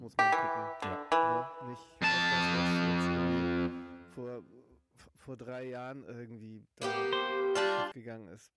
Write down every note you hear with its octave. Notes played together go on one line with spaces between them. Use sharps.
G4
E3
D3
E3
F2 A5
A#3 B3 G4
C5
G3 D4 F4 A5